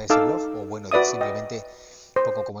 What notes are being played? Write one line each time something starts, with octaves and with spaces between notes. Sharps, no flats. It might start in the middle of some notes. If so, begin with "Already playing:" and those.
D#4 A4 F5 A5 D6 E6
F#4 B4 D5 E5 D#6
D#5 G5
C5